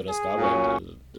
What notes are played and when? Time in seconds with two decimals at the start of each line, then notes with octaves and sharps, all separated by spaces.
0.08 G#4
0.37 A#2 F#3 C#4